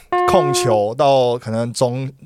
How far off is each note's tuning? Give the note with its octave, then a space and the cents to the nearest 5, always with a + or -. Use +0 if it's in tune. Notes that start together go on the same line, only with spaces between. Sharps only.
F4 +40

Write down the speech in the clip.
控球到可能中